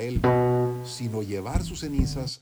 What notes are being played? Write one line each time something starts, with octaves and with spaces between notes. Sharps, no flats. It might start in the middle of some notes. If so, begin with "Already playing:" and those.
A2
B2
E3
D3